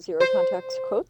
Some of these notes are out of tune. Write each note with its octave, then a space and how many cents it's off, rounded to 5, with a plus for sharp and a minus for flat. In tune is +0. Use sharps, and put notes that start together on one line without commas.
C5 -5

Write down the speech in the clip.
zero context quote